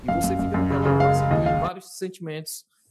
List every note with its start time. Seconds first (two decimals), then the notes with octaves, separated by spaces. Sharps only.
0.08 F#2 F5
0.24 F#2
0.39 F#2
0.54 F#2
0.70 C#3
0.85 C#3
1.00 G#3 F5
1.16 G#3
1.31 D#2 D#5
1.46 G#3 F5